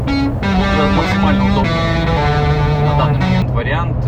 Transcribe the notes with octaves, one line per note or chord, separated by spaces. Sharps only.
C#4
G3
F#3
G3
E3
F#3
G3
E3
E3
D3
F#3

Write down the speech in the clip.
тундра максимально удобный на данный момент вариант.